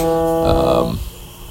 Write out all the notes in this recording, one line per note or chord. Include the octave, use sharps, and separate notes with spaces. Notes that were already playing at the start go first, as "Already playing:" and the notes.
Already playing: E3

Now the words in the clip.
Um,